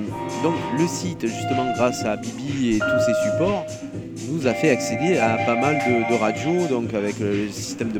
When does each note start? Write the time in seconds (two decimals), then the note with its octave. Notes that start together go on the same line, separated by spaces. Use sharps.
0.11 D#3 F3 G3 A#5
1.30 F5
2.80 D#5 F6
4.45 D5 F5 G5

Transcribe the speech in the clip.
donc le site, justement, grâce à Bibi et tous ses supports, nous a fait accéder à pas mal de, de radios, donc avec le système de